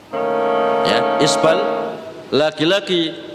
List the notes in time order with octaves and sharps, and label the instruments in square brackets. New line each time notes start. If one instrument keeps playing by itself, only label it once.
[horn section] D#3 A3 A#3 C#4 D#4